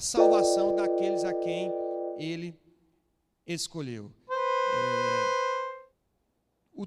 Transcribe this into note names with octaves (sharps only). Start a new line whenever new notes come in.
F4 A4 B4 D5 D#5 G5
B4 C5